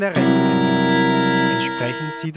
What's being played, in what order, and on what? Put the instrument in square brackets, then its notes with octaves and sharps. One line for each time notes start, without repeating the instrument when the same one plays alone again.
[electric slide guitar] C3 F#3 G3 [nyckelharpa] E4 A#4